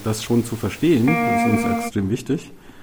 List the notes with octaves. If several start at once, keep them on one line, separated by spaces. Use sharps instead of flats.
A#3